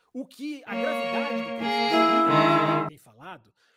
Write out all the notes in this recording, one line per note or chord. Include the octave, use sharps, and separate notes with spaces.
A#3 C#5
A#3 G#4
E4
D3 D#3 G#3